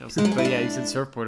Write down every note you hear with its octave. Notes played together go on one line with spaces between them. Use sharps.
G#3
F#3
G#4
E4
D4